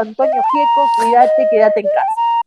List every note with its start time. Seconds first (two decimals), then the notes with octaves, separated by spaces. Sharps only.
0.22 D#5
0.33 G5
0.44 A5
0.50 C6
0.55 A#5
1.20 D#5
1.84 D5
1.91 D#5
1.99 G5
2.08 A5
2.16 A#5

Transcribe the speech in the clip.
Antonio Gieco, cuídate, quédate en casa.